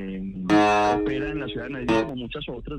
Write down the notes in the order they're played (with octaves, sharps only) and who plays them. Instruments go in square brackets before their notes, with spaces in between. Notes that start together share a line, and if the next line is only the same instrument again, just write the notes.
[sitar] G#2
A2